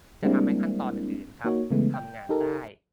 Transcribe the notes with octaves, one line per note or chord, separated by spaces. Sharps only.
G3 G#3 A#3 C4 D4 E4
A#3 D#4 F#4 C#5
C#3 E3 G#3 A3 B3
G5
D#4 G4 A4 A#4